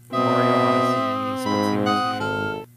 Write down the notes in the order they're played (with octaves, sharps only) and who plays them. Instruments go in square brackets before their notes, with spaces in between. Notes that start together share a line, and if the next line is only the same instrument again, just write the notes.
[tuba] B2 [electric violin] C4 [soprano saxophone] E5 [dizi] D#6
[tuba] G#2 [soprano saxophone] B5
[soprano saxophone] F#5 [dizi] D#6
[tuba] G#1 [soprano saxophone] A4 [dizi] F6